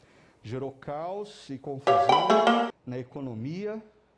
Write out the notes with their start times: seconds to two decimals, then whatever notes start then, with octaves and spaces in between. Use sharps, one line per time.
1.87 G4 C#5 F5
2.09 G5 B5
2.30 A3 G#4
2.47 A#3